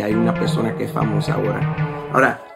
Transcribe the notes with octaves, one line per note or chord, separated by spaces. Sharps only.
F3
F3
D#3
D3
D#3
D3
D3
D#3
D3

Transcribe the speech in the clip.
hay una persona que es famosa ahora. Ahora,